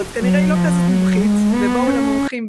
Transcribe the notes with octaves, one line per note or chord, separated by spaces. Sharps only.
F#3
F3
F#3
G#3
B3
C#4